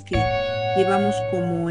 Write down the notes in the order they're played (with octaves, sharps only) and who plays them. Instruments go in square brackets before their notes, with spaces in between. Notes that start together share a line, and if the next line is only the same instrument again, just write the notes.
[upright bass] A2 [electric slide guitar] C#5 [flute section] F#5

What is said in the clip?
que llevamos como